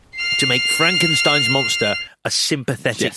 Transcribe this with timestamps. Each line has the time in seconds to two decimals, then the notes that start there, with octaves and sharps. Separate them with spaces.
0.16 F6 C7